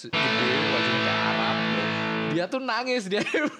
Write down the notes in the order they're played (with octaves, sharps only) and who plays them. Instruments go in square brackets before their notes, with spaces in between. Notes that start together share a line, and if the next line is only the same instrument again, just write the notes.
[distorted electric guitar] E3 A3